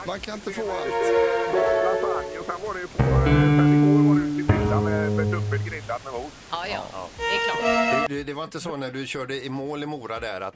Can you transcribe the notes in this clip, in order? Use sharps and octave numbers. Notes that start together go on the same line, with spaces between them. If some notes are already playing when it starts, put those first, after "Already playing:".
F4 A#4 C#5
F#4 A4 C#5 E5
C2
D3
G#2
A#4
A#3 E5